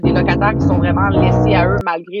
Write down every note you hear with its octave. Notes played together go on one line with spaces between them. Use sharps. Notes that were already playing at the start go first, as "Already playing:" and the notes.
C#2 C3 E3 A3
G#1 F#2 D3
B1 B2 F#3 A#3 D#4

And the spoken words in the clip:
des locataires qui sont vraiment laissés à eux malgré